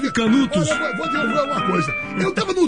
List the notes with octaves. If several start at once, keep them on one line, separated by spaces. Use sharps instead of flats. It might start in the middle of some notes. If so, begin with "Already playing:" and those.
Already playing: E5
E3 G3 A#3 D#4
G#3 B3 E4 F5
E5
F#3 A3 D4 F5
E5
E5
G3 B3 E4 D#5
D#5
D5
D3 G3 C4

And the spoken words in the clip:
dizer- canutos? Olha, eu vou, vou dizer uma coisa. Eu tava no